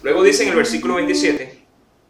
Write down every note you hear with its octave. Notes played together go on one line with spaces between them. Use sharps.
E4
D4
C#4
A#3
A#3
B3
D4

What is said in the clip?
Luego dice en el versículo 27,